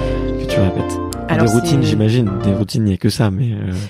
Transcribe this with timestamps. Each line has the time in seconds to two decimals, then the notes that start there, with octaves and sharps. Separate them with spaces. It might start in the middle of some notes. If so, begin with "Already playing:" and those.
Already playing: G1 F2 C3 C5
0.49 F2 D3 F3 D5
0.79 C5
1.08 A#1 A#2 F3
1.38 F5
1.67 A#1 A2 F3
2.26 A#1 A#2 F3 E5
2.40 D5